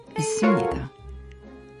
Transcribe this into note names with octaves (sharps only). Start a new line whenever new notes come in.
A4 D#7
F4 F#4 A4 A#4 C#5 F5
C2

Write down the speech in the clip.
있습니다.